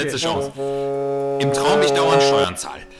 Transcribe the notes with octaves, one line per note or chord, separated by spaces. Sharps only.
E3
C#3
C#3
D3
C#3
C#3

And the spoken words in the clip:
letzte Chance. Im Traum ich dauernd Steuern zahl.